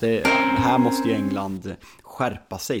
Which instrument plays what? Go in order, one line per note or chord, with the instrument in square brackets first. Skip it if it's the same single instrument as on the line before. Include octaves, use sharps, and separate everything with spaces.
[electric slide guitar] C4 C#4 C5 [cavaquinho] A#4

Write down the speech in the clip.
Det, här måste ju England skärpa sig.